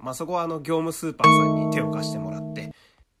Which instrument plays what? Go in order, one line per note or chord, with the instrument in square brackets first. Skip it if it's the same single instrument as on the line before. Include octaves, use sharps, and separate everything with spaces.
[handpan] D#3 A3 [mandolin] C#6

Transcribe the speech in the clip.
まあ、そこはあの、業務スーパーさんに手を貸してもらって、